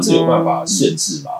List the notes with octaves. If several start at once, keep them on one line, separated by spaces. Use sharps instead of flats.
E3